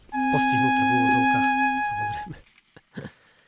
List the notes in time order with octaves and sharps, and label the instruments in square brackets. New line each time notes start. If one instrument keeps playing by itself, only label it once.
[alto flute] C4 [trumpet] G#5